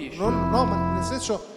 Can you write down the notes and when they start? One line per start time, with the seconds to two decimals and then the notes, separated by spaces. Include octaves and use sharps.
0.25 F1 F2 E4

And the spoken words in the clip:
non- no, ma nel senso,